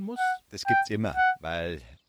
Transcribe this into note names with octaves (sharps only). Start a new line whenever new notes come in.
F#5
G5
F#5